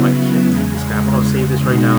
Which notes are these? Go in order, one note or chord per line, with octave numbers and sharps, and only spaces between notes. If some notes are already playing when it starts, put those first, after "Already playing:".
Already playing: C#3 F#3 B3 E4
E2 C#3 G#3
B2 G#3 D#4 F#4